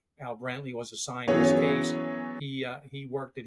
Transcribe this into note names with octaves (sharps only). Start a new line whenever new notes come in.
E3 F#3 B3 C#4 G#4 C#5